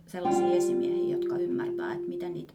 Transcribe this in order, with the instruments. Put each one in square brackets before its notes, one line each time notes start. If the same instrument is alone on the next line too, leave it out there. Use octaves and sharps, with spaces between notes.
[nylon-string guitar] G3 F4 G5